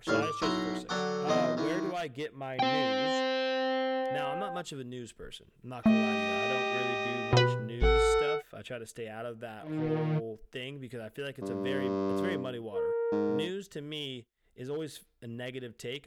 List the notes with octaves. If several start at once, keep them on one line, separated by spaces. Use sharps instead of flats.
D#2 A2 G3 F5
D6
B1 E4 F#4 E5 A#5 C6
D3 F#3 A4 F#5 G5 D6
B1 C3 E3 C5 D#5
D#3 E3
C5 G5
A3 G4 D#5
B2 B4
A1 A4 F#5
D#3
G2
A#4
G#2